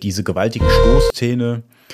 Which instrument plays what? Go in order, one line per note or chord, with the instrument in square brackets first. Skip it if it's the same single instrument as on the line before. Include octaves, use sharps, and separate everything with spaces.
[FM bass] D#1 [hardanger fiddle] A#4 C5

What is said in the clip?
diese gewaltigen Stoßzähne,